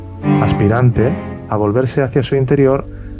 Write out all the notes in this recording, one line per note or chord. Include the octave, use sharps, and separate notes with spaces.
G2 D3 F3 G3
F2 C3 F3 G#3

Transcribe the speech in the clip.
aspirante a volverse hacia su interior